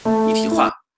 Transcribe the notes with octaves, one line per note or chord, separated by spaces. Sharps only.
A3
E4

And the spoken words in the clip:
一体化。